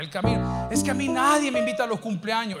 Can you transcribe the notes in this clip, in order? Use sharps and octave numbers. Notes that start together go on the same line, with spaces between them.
B1
G2
E4
D#5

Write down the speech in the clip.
el camino. Es que a mí nadie me invita a los cumpleaños.